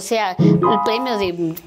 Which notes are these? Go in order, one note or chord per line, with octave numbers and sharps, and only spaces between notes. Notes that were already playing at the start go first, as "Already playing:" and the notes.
D3 F3 G#3 D#4 E4 G#4
F5 G#5 B5 C6 D#6